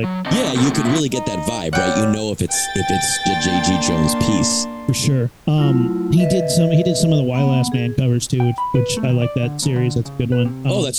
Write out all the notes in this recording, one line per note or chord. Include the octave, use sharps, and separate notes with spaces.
F#3
D3 C4 D#5
B3 C4 F#4 A4 A#4
A2
G#2 F#3 C4 F4 E5
D#4
G3 C#5 F#5 G5
G5 A6
A#3 D4 C6
F#3 A3 E4 F4
B4 D#5 E5
A#3 B3 F#5
G#4
G5
B5
B4
A3
D#3
D5
D3
D#2
D3
C#3
B4
C3